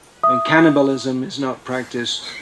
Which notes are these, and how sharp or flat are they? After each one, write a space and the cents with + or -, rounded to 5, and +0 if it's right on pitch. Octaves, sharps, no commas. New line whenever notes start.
E5 +10 D#6 +0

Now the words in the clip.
And cannibalism is not practiced